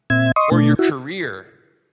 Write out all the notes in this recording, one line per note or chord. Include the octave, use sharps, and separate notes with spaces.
A#2 C4 E5 G#6
D#5 C6 C#6 D#6
B2 A3 D4
E4 F#4